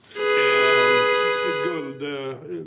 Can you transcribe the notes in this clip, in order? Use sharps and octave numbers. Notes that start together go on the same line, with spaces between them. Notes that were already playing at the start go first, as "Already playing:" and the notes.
G#4 B4